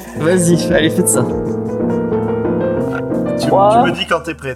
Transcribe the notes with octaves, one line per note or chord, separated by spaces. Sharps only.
A2 B4
C5
F3 A#3 D#4
C5
A2 B4
A4
F3 A#3 D#4 G#4
A#4
A2
B4
F3 A#3 D#4
A#4
A2 A4
A#4
F3 A#3 D#4 B4
C5
C3 A#4
B4
F3 A#3 D#4 C5
D5
C3 E5
F3 A#3 D#4